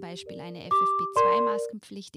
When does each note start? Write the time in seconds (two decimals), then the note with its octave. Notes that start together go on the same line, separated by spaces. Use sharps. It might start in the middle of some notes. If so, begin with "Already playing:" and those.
Already playing: G4
0.26 A#4 D5
0.71 G4 D6
1.16 A#4 D5 C6